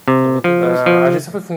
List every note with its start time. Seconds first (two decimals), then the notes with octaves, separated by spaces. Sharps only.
0.08 C3
0.44 F3
0.86 F3